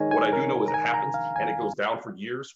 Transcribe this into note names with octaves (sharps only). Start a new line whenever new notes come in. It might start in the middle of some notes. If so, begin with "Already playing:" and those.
Already playing: D#3 G#3 D#4 C#5 G#5
G#5
A#4
A#5
G#5
A#5
F5
G#5